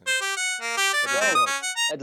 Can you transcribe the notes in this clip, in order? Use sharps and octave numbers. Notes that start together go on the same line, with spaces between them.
C5
G4
F#5
A#3
G4
D5
C#4
C4
D#6
C#4
F#5
A#5